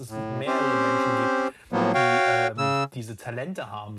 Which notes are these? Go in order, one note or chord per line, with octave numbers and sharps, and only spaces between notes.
A2
C4 C#4 G4 C5
A2 F3 F#3 A#3 B3
F#4 C#5 F5 G5
C#3 E6